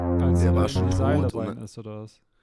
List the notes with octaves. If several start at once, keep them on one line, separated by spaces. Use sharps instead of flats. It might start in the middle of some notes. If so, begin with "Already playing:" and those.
Already playing: F2
F#2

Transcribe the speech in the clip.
als der er in die tot Seile rein dann- ist oder was?